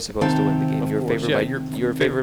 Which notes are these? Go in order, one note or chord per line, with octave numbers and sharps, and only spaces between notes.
C3 D#3 C4 F5 A5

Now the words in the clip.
supposed to win the game. Of you're course, favored yeah, by you're you're, favored